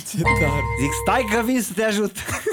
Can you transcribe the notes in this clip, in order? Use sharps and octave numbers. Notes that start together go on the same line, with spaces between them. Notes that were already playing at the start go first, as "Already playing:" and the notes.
C2 G#2 A#4 A#5 C6 C7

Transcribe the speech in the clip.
Ce tare! Zic, stai că vin să te ajut!